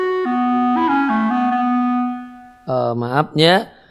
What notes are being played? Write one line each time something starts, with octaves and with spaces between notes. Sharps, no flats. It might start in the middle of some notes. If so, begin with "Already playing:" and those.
Already playing: F#4
B3
E4
C#4
A3
B3
B3